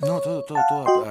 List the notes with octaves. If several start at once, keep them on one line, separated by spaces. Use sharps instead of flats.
C#5
F5 F#5 A5
F#4 D#5 G5 C6